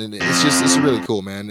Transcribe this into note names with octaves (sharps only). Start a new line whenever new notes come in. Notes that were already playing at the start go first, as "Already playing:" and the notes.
F2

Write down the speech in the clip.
And it's just it's really cool, man.